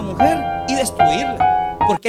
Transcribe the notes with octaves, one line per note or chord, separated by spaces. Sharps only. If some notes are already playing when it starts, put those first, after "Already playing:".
Already playing: F2 C#3 E3
F5 G5
F5 G5
F#5 G#5
G#5 A#5